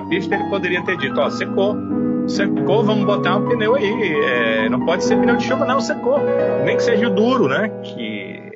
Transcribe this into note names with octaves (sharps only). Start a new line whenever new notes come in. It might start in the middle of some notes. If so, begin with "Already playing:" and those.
Already playing: G2 A#5
E3 A#3
G2 G#5
E3 A#3
A#2 B5
D#6
G#3 B3 G6
E6
A#2 D#6
G#3 B3
G2
D#3 G#3 B3
G2
D#3 G#3 B3
C#3
G#3 B3
C#3 C#6
G#3 B3
G#2 B5
G3 A#3 B5
A#5
G#2 B5
G3 A#3 C#6
E2 B5
B2 G3 A#3 B5
E2 A#5
B4
B2 G3 A#3
G#5
A#2 G#5
A#3 E5
A#2
A#3
A#2 B4
C#5
G3 A#3 D#5
D#5
C#5
A#2
B4
C#5
G3 A#3